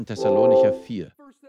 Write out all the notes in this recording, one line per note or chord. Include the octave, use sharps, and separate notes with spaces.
E3 C4 F#4 G4 A4 C5